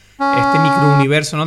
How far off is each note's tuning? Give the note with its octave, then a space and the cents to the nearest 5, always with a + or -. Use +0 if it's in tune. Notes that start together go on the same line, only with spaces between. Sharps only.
C#4 +5